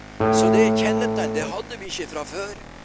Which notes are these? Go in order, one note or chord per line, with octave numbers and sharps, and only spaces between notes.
A2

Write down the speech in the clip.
Så det kjennetegn. Det hadde vi ikke fra før.